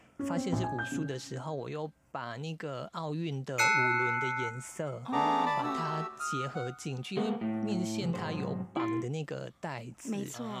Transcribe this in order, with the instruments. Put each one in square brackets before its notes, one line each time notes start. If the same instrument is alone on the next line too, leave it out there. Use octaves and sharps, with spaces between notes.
[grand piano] C#4
C4
A#1
G#5
G6
C#3
[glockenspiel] A5 E6 F#6 C7 C#7 D#7
[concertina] A3 B3 D4 G#4 A#5 D6
D5 A5 B5 D6
A3 F#4 G4 E6
D#6 F6
F#5
[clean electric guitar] G#3 A#3 B3
A2
C2 F2
B1 G#2 F#3 C5
E4 C6